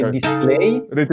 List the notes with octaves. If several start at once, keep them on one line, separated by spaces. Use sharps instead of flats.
C#3 D#4 A4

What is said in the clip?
okay. display. Rete